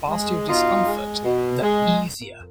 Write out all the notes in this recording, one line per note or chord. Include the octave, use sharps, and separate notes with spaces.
G#3
B2 D#4 F4
G#3
B2
G#3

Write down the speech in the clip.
past your discomfort, the easier